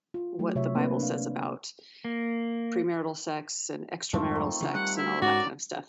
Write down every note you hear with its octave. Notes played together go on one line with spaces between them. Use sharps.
F4
F#3 A3
C3 C#5 E5
A#3 C4 B4
D4 F5
A#3
F2 G#2 F3 G3 A3 C4
D#3
C#3 E3
G3 F#5
E4
G#2 C#4 F#4 A#4 D5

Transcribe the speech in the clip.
what the Bible says about premarital sex and extramarital sex and all of that kind of stuff.